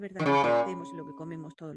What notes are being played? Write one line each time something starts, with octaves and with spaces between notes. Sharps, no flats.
D#3
C#3
A#2